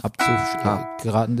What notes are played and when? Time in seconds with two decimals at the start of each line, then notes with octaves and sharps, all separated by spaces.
0.19 E4 F#5